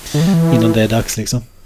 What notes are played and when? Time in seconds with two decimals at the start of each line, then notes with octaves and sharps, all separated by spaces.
0.14 D3
0.21 E3
0.27 G3
0.33 E3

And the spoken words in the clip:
innan det är dags liksom.